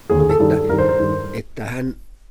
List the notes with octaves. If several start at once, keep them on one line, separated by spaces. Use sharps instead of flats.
D#2 D3 G#4
G#4
A4
G2 D#3 A4
G2 D#3 A#4
C5
C5
G2 D#3